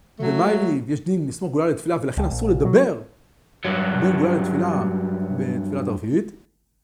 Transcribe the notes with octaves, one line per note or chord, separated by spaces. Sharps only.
F#3 A3
C#2
A#1
F#3
G2 F#3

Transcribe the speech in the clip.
במייריב יש דין לסמוך גאולה לתפילה ולכן אסור לדבר בין גאולה לתפילה בתפילת ערבית,